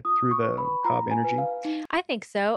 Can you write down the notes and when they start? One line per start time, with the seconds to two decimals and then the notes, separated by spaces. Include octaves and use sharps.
0.05 F4 D#6
0.31 C#6
0.45 B4
0.58 B5
0.84 F4 A#5
1.11 G#5
1.24 B4
1.38 F5
1.65 D#4